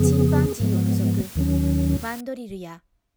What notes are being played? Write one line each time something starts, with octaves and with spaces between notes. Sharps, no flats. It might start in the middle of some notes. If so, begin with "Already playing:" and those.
Already playing: F2 C#3 F3 B3 G#4
G#2 F3 G#3 B3
D#2 D#3 F#3 C#4